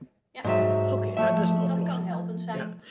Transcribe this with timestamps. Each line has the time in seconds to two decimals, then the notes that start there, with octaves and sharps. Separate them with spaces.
0.44 G#2 F#3 E5
1.17 F3 A3 E5